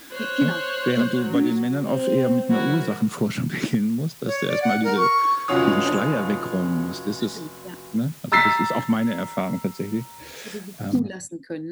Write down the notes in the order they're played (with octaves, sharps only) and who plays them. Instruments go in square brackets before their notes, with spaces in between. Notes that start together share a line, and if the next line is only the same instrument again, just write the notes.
[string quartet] C5 C#5 F#6
F#3
C4
F#3 E4 F#4 A#4
[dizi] C#5
D5
F#5
A#4
C#6
[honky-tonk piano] F1 F#3 C#4 F4 C#5 D#6
[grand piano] A#5 E6 A6 B6 C7